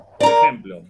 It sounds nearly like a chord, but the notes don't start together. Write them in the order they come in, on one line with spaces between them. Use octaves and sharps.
D5 A#5 A#4